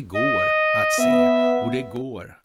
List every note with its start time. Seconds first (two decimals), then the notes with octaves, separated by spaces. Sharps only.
0.15 D#5
0.99 B3 E5